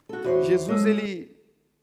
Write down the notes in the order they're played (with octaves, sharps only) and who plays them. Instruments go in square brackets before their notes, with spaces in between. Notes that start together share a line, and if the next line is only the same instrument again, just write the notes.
[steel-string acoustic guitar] F#4 A4
[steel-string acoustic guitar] E2 C5 C#5 [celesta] F#4
[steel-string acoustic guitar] G#3 A4 [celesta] C#5 E6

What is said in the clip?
Jesus ele